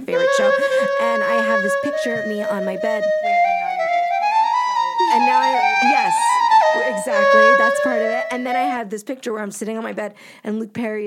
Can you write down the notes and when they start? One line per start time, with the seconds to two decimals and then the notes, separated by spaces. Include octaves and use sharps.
0.11 B4
0.16 C5
0.28 C#5
0.39 C5
0.50 C#5
0.60 C#5
0.70 C5
0.79 C#5
1.82 D5
1.92 D#5
2.75 D5
2.80 D#5
3.01 D#5
3.23 F5
3.45 G5
3.66 F#5
3.78 E5
3.88 F5
4.11 G5
4.21 G#5
4.32 A5
4.44 A#5
4.54 B5
4.76 A#5
4.97 A#5
5.08 A5
5.20 G#5
5.31 A5
5.41 A#5
5.54 F#5
5.63 G5
5.85 G#5
5.95 G#5
6.07 A5
6.18 A#5
6.29 B5
6.40 A#5
6.50 A5
6.62 D#5
7.10 D5
7.16 C#5
7.59 C#5
7.74 D5
7.89 D#5
8.03 E5
8.47 F#5